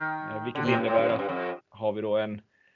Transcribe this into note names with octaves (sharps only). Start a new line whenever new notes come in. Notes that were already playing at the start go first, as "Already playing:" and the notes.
Already playing: D#3
D3
C3
A2
G2
A2
G2
F2
G2
F2